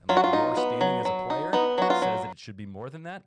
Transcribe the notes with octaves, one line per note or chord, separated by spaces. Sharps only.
F#3 F4
F#4
F4
D#4
B3
F#3
F#3
D#4
B3 D#4
F#3 F#4
F4
F#3